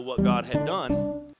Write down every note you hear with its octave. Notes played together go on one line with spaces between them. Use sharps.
E2 G3
D3 D4
C2 D4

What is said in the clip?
what God had done,